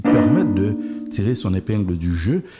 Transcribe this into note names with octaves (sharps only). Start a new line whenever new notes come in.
A#3 D4 D#4 B4 D#5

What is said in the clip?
permettent de tirer son épingle du jeu.